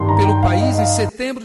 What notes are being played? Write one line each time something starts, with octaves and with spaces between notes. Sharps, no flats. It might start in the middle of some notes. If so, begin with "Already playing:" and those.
Already playing: G2 D#3 C6
A#5
G5
F5
D#5
F5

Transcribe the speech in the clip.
pelo país, em setembro